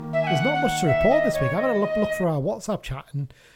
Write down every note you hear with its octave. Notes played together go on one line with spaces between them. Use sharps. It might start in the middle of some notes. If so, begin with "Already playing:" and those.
Already playing: D#3 A#3
E5
G#5
F#5
F#5
E5
D#5
C#5
D#5
D#5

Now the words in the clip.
there's not much to report this week. I've had a look, for our WhatsApp chat, and